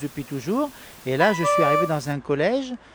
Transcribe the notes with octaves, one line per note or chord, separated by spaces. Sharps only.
B5
B5
D5